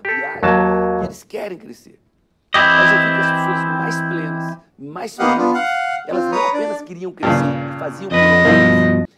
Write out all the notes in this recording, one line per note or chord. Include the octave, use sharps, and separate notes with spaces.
G4 A4
D#2 F#3 A#3 A5
E3 C4 E4 G4 D#5
A#3 B3 G4 D#5 F5 F#5
B3 D4 F4
F5 F#5
C4 F4
B4 C#5 A#5 D#6
D4 D5
G2 A#2 C#3
F2 B4 D#5
G2 B2 F3 A#3 E4 C5